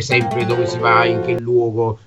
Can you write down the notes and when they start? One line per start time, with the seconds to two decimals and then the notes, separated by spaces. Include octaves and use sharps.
0.11 C4
0.21 A#3
0.31 A3
0.40 F#3
0.50 F3 F#4
0.69 C5
0.79 A4
0.86 F#4
1.05 F4
1.23 F4